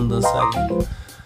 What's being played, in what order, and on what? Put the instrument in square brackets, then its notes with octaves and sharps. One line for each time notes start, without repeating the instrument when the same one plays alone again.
[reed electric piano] G3 G4
B4 D#5 F5 G5 A#5 C6
A#5 C6 D6 D#6
D2 F#3 F5
F3 G#3 F4 B4 C5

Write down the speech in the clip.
um dançarino.